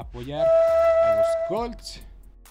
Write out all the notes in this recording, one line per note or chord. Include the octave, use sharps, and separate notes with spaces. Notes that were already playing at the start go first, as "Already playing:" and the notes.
E5